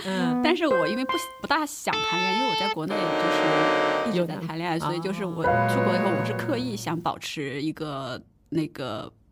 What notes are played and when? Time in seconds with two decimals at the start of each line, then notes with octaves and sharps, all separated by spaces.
0.11 B3
0.71 C5
1.09 C6
1.94 A4
2.90 D3 D#3 F#3 A#3 C4 D#4
5.44 A#2 F#3 G#3 B4 C#5 F5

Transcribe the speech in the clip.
嗯但是我因为不不大想谈恋爱，因为我在国内就是一直在谈恋爱，所以就是哦我出国以后，我是刻意想保持一个那个